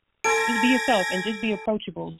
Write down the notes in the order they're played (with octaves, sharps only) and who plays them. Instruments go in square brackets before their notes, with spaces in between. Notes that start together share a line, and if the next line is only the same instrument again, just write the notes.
[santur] A4 G#5 C6 [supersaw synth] G#6 A#6 [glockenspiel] D7